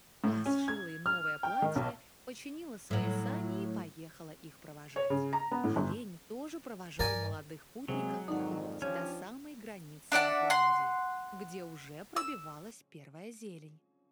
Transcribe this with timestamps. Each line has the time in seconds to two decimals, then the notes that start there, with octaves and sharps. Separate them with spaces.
0.24 A2
0.46 C#4
0.68 G#6
1.06 F6
1.43 G5
1.62 D#3
1.76 B1
2.91 A2 F#3
4.96 C#5
5.10 C#3
5.33 A#5
5.51 B3
5.64 A2
5.76 G1
6.99 G2 A#4 D5 G#5
7.88 C3 F#3 G#3 A#3 G#4
8.28 F2 G#2 D#3 D4 D#4 F#5
8.82 F3 C#4 G4 C#5
10.12 D4 D5 E5 F#5
10.50 F#5 C6
12.16 E6